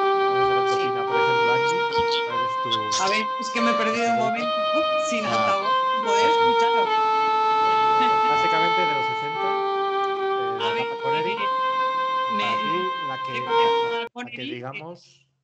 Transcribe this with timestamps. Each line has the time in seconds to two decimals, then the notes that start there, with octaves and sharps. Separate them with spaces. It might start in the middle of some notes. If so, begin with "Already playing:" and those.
Already playing: G4
1.10 A#4
1.93 A#4
2.35 C5
3.58 D5
3.99 F5
4.40 D#5
5.24 D5
5.65 C5
6.06 A#4
6.89 A4
9.37 G4
10.19 G4
10.61 A#4
11.02 A#4
11.43 C5
13.49 A#4